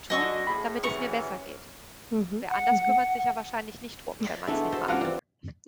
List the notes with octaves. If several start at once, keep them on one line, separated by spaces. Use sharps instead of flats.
F#2 D3 F#4 D#5 C#6 E6
A2 G#4 B5
F#2 C3 E3 C#4 C#6
F#5
D3 G#3 A3 B3 E4
F#4 A4 C5
G2 F3 F5 F#5 A#5 D6
E3 G3 C4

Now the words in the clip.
tun, damit es mir besser geht. Mhm. Wer anders mhm. kümmert sich ja wahrscheinlich nicht drum, wenn man es nicht macht.